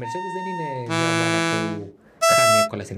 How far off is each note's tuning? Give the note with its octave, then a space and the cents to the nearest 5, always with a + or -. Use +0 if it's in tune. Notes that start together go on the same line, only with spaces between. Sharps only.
A#5 -30
E3 +10
E5 +15